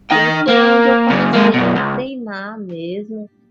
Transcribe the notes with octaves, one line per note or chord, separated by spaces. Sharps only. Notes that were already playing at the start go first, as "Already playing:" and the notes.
D#4 G5
A#3
F#2 C#3
G#3 A#3
F#2 B2
C#2